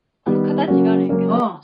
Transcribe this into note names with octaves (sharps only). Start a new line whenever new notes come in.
D#3 G3 B3
C#3 F#3 A#3 C#4 F#4
C#3 F#3 A#3 C#4 F#4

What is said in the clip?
あの形があるんやけど、はあ。